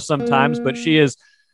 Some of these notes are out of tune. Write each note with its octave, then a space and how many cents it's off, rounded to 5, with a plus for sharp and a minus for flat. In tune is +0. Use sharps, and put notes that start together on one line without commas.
A#3 +30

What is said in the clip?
sometimes, but she is